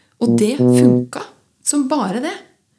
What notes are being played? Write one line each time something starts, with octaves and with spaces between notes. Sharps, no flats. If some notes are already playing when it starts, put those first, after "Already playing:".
A#2
B2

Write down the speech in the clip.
Og det funka som bare det.